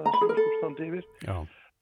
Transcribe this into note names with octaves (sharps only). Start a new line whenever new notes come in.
A#5
B5
G#4
A#4
A4